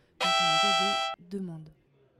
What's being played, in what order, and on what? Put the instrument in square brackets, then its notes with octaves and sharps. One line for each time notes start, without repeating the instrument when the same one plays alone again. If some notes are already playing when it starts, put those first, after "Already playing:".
[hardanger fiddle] E5 G5